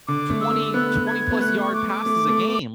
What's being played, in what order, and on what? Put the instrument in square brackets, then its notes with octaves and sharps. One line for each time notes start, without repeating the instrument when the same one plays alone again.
[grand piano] D3 [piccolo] D6
[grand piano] A3
[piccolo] E6
[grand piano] A3
[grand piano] B3 [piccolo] F#6
[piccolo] G#6
[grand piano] B3
[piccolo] G#6
[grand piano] A3 [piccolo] F#6
[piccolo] C#6
D6
D6
[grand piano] A3
A3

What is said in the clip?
20, 20 plus yard passes a game.